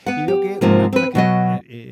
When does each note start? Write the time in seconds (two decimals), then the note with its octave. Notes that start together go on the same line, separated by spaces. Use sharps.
0.06 B3 F#5
0.28 G4
0.61 G#2 C3 F3 A#3
0.93 C4 B4
1.15 B2 F#3 D#5